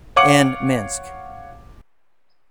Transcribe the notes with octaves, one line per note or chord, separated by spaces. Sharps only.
C#5 F5 F#5 D6 C#7 F#7